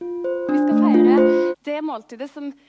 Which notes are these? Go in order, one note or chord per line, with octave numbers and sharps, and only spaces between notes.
F4
C5
D4
A3
F4
C5